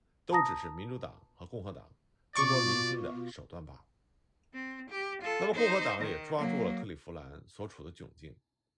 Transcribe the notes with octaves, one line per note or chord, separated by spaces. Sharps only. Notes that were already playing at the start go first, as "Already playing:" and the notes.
A5 A#5 D#6 A#6
B2 F4 D5 C#6 D6
C4
G4
F4 A4
D#4 C5
D#3
F#3 A#3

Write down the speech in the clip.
都只是民主党和共和党争夺民心的手段罢了。那么，共和党也抓住了克利夫兰所处的窘境，